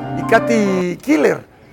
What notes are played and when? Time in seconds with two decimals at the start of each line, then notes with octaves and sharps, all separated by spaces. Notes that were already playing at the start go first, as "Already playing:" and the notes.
Already playing: C3 A#3 D4 F5 G5
0.23 C6
0.37 D5
0.66 C5